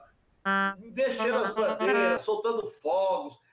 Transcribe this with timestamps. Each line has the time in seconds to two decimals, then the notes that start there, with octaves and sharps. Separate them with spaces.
0.46 G3
1.19 A3
1.32 A3
1.43 G3
1.56 A3
1.67 A3
1.80 A3
1.87 C4
1.93 A#3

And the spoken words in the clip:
Mexendo as bandeiras, soltando fogos.